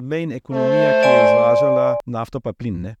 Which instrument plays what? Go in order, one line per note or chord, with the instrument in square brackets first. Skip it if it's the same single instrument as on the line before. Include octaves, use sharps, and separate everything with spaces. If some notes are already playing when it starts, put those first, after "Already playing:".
[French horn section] A3 C5
[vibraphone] D5 G#5 C6